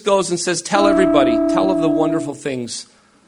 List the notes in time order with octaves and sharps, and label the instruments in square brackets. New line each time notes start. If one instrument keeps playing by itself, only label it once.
[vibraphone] D4 E4 E5